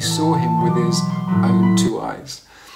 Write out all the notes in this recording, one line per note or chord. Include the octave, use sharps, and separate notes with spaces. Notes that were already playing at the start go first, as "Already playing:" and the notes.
Already playing: A2 E3 D5 F#5
A5
A5
B2 F#3 C6
D6
C6
B5
C6
A2 F#3 B5
C6
B5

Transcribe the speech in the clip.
saw him with his own two eyes.